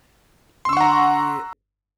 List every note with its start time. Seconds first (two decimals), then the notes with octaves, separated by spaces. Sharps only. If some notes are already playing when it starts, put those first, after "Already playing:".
0.65 C6
0.69 E6
0.73 C#6
0.77 F#5
0.81 A#5